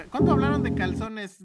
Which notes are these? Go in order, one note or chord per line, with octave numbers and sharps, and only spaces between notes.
F1 D#2 C#3 F3 G#3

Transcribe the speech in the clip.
¿cuándo hablaron de calzones?